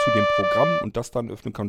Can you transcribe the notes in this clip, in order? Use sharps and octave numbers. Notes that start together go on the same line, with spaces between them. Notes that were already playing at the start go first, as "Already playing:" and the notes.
Already playing: D5
D5